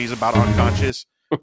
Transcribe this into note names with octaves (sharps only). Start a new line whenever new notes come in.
G#2
G#2
F#2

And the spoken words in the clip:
he's about unconscious.